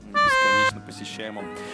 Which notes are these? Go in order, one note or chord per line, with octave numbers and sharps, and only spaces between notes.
D5
C5